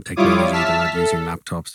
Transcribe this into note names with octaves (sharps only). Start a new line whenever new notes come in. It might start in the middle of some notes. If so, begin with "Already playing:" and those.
G3 E4 F4 C#5 D6 D#6
E5 A5 E6 F6 B6
A4